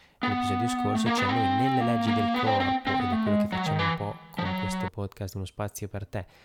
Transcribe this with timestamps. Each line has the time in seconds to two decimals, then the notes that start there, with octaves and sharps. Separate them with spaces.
0.23 B3
0.95 A3
1.06 A#3
1.18 B3
1.29 C4
1.81 A#3
2.07 A#3
2.34 B3
2.47 C4
2.60 C4
2.87 C4
2.99 B3
3.12 A3
3.26 G#3
3.52 F#3
3.66 D#3
3.79 E3
4.38 F3
4.45 F#3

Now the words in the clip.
all'episodio scorso, cioè noi nelle leggi del corpo, ed è quello che facciamo un po' con questo podcast, uno spazio per te,